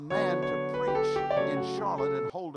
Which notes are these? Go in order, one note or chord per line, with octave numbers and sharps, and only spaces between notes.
D3 F#3 B3 C#5
C#5
B4
G4
A4
G4
D5
C#3 F#3 A3 C#5
F#4
G4
A4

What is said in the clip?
man to preach in Charlotte and hold